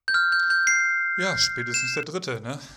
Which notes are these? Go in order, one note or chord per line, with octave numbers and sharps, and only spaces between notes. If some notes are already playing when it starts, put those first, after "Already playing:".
G6
F6
G6
G6
C7
E7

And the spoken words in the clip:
Ja, spätestens der dritte, ne?